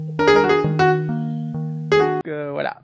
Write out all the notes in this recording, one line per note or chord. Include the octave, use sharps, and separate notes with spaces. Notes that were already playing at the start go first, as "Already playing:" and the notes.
Already playing: D#3
D4 A#4
G#4
A#4
F#4
G#4
D#3
F#4
A#3
D#3
G#4
D4 F#4